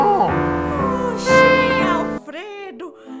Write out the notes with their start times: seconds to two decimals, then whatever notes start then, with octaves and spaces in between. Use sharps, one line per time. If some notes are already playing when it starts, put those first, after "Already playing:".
Already playing: E3 A#3 E4 G4
0.28 E2 D3 F3
0.79 E3 G3 C4
1.29 F2 D3 A3 C5
1.79 E3 A3 D4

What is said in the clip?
Oxê, Alfredo,